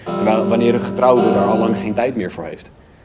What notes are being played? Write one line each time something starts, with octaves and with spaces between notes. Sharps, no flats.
F2 C3 G3
G#2 B2 F3 G3 A#3 G4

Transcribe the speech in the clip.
Terwijl wanneer een getrouwde daar al lang geen tijd meer voor heeft.